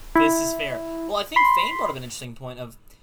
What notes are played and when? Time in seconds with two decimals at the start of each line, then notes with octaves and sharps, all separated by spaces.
0.15 E4
1.36 B5 C6